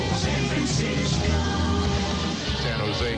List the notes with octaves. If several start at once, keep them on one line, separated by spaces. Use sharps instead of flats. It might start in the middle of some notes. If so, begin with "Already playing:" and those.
F3
C#2
F3
D4
B1
G#3
G3
A1
D#2
F2
F#2
C2